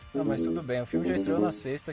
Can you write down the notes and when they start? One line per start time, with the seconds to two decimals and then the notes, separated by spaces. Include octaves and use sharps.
0.14 C#3
0.26 A2
0.37 E2
0.93 E2
1.04 F2
1.15 G2
1.26 G2
1.37 G#2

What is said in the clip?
Não, mas tudo bem. O filme já estreou na sexta.